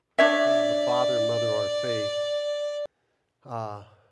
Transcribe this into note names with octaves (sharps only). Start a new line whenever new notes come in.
D4 C#5 D5 E5